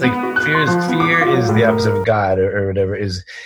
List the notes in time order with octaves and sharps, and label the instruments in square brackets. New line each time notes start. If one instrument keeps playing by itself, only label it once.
[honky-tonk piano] B3
F#4
F#6
C6
F3
B3
D6
F4
F#3
A2
A#4
A#4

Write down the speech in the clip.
like fear is fear is the opposite of God or, or whatever is